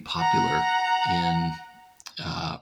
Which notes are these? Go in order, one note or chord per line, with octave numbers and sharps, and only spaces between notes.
F#5 A#5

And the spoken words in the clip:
popular in uh,